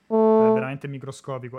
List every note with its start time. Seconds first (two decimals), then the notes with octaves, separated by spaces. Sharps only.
0.12 A3